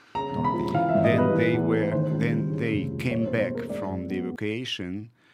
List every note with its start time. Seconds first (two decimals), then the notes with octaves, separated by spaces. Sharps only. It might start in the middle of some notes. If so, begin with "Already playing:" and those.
0.15 C#3 A#5
0.34 E1
0.44 B5
0.54 F3
0.74 E3 F5
0.89 E5
0.94 G#1
1.04 D#5
1.13 G3
1.18 B4
1.33 E3
1.53 E2
1.73 A3
1.92 D#3 C5
2.11 C#2
2.31 G3
2.51 C#3
2.72 F1
2.91 F3
3.10 G3 C#5
3.26 C5
3.31 B1
3.39 C5
3.50 A#3
3.55 A#4
3.69 G#3 D5
3.89 F#2
4.09 B3